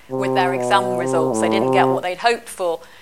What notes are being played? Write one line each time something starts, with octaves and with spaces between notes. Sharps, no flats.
C3
B2
C3
A2
C3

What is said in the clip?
with their exam results, they didn't get what they'd hoped for,